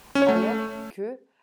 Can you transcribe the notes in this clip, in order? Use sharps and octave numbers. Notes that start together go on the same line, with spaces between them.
C#4
C#5
A3